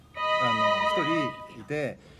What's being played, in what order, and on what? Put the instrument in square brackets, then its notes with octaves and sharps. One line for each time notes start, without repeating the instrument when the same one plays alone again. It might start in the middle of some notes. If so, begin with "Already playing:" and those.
[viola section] D#5 B5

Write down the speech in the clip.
あの1人いて